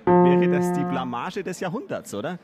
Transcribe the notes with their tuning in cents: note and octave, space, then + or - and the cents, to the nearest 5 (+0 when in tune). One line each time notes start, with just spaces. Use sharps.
F3 +30